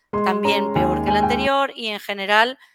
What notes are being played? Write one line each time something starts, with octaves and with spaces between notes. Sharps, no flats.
G#3 C6
C#4 A#5
D#2 G#5
G#3 G#5
G5